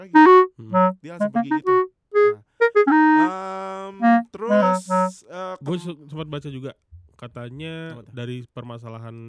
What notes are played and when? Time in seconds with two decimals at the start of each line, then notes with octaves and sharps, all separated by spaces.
0.15 D#4
0.26 F#4
0.72 F#3
1.20 G#3
1.35 A#3
1.51 D#4
1.66 F#4
2.14 G#4
2.61 A#4
2.76 G#4
2.87 C#4
2.91 D#4
4.02 A#3
4.49 G#3
4.62 F#3
4.88 F#3